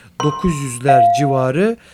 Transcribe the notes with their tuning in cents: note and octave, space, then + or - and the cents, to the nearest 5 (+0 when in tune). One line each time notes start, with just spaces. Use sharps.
C6 +25
F5 -5